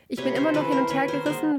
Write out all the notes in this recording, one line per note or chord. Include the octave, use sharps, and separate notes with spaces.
C3 B4 C#5
A#4 C5
E3 A3 A4 B4
A#4 C5
D#3 B4 C#5
A#4 C5
G#3 B3 A#4 C5